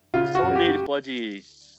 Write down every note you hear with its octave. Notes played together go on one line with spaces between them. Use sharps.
C#3 F4
F#4
F#2
G4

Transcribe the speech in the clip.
Só o A dele gente- pode